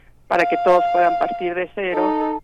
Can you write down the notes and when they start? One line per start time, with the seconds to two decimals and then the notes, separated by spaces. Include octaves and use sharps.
0.33 F5
1.92 D#4 A4